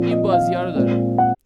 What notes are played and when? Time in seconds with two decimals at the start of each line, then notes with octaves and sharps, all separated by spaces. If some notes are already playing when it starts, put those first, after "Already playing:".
Already playing: A#2 F3 C4
0.11 D#5
0.32 F5
0.75 A#2 G#3 C4
1.18 F#5